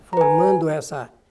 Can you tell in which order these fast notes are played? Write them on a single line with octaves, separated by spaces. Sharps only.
A#5 B4 G#5